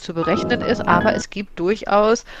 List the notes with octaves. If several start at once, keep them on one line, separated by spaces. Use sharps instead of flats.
D#6
G#1 F#2 E3 G#3 E6
E6
C#2 B2 A#3 D#4 F#6
G#6